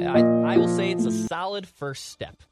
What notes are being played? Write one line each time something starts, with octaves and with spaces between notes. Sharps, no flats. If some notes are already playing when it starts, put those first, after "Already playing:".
Already playing: F3
A#2 D#5
F3
A2